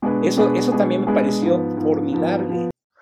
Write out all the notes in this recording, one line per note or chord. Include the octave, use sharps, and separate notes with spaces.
B2 G#3 D4 G#4 B4
B2 G#3 D4 G#4 B4
B2 G#3 D4 G#4 B4
B2 G#3 D4 G#4 B4
G#2 F3 B3
G#2 F3 B3
G#2 F3 B3
F3 B3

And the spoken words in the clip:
Eso, eso también me pareció formidable.